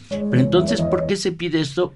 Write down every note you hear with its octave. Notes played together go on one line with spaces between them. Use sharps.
G#3 C#5
E2
E2 E5
C#5
E2 D#5
C#5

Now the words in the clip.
Pero entonces, ¿por qué se pide esto?